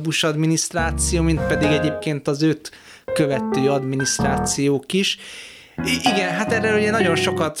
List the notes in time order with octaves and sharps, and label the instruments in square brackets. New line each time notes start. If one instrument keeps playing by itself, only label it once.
[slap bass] C#2 E3 [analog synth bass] A#3
[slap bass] F#1 B1 C3 [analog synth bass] A#3 [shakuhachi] C5
[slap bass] F2 D#3 E3 [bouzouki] G#3
[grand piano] C5
A3
G4
G6
D#1
[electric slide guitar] E2 C#4 B4
[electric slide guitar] F3 C#4 [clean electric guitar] D#5 F#5
[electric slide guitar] G2 C3 F3
[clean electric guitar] F#4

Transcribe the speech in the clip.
Bush adminisztráció, mind pedig egyébként az őt követő adminisztrációk is, igen, hát erről ugye nagyon sokat,